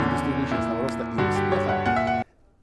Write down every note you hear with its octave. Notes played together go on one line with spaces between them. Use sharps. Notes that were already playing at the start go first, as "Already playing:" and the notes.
Already playing: E2 D3 C#4
A#2 E4
G2 D3 F#4
G4
C#5
F#5
A#2 F#5
E5
F#5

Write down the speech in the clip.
в индустрии личностного роста и успеха,